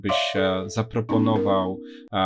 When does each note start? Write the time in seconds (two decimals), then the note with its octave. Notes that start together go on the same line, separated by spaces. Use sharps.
0.09 C#5 D5 E5 F5 C6 D6
0.36 A4
1.09 B3 C#4 D#4
1.36 A#4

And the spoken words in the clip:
byś e, zaproponował,